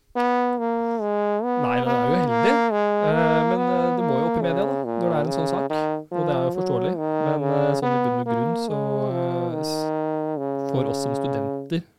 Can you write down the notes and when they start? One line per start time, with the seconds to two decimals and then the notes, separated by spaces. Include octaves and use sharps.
0.16 B3
0.59 A#3
1.01 G#3
1.43 B3
1.86 B3
2.29 A#3
2.72 G#3
3.13 A#3
3.57 B3
4.00 A#3
4.41 C#3
4.85 A#2
5.27 C#3
5.70 D#3
6.11 F3
6.54 F#3
6.98 D#3
7.40 C#3
7.82 B3
8.26 A#3
8.68 G#3
9.10 F3
9.52 D#3
10.38 C#3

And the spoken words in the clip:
Nei, det er jo heldig. Eh, men eh, det må jo opp i media, da, når det er en sånn sak. Og det er jo forståelig. Men eh, sånn i bunn og grunn, så For oss som studenter